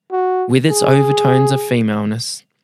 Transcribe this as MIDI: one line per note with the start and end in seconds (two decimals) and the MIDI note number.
0.11 0.46 66
0.70 1.81 68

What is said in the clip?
with its overtones of femaleness,